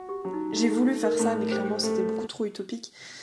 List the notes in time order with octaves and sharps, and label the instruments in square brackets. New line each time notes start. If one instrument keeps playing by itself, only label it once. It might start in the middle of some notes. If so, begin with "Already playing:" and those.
Already playing: [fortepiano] F#4
[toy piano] G4
[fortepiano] F#3
[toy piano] D#4
[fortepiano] A3 [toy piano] D#4
[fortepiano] A3
[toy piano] A#4
[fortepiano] A2
[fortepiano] G4 [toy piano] C5
[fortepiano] A3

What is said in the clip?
j'ai voulu faire ça, mais clairement c'était beaucoup trop utopique.